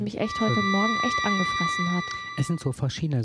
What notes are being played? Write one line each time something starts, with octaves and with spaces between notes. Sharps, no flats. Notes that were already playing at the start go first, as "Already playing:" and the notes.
D6 B6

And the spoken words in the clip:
mich echt heute Morgen echt angefressen hat. Es sind so verschiedene